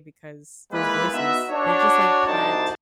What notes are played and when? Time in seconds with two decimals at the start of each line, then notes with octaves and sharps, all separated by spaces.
0.72 G#3 A#3 E4 F4 B4
1.13 B3 D#4 F#4 E5
1.51 D4 F#4 C#5
2.26 C2 D#4 F#4 C5 D5 A5